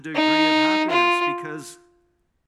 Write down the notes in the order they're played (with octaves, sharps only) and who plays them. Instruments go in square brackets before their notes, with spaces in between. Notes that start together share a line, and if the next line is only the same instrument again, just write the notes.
[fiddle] D#4
F4